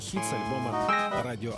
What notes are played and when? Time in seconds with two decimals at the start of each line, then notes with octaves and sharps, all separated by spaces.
0.16 A2 G#5 C6
0.72 D#4 F#4 D#5
0.88 G#3 D#5 G5 G#5 E6 A#6
1.11 G3 B4 D#5 E5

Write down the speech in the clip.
хит с альбома «Радио